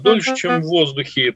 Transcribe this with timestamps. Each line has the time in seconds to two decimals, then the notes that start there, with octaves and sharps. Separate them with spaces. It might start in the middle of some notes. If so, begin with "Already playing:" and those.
0.06 B3
0.27 C4
0.48 B3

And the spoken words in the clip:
дольше, чем в воздухе,